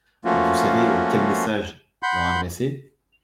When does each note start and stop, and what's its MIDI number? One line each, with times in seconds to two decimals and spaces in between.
0.25 1.46 53
0.25 1.46 57
0.25 1.46 58
0.25 1.46 61
0.25 1.46 65
0.25 1.46 66
2.03 2.41 78
2.03 2.41 83
2.03 2.41 84
2.03 2.41 91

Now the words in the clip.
euh, vous savez quel message leur adresser,